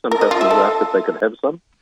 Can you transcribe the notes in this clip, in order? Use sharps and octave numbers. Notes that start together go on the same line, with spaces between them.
A#4
D#5
F4
E5
A4